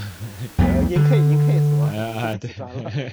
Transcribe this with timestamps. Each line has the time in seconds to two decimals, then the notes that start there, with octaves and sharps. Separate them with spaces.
0.58 C2 F2 A3 B3
0.96 D3